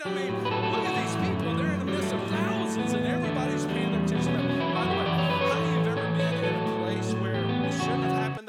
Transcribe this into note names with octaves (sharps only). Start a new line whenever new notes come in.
F#3 G4
A2
B4
F#3 A4
A4
A2 A4
F#4
E3 A3
F#2
E3
F#2
F#3 G3
A3
A2
G3
F#3 A3
A2
E2 B3
E2
D3 A3
F#3
E2 G3
E2
B2 B3
C#4
F#3 C#4
C#4
E3 E4
F#4
F#2
G4
E3 D5
C#5
F#2 B4
C#5
E3 A4
A2
E3 C#5
A2 C#5
B4
F#3 A4
A2
F#3
A2
E2 G4
B3
E2
C#4
C#3 F#4
F#3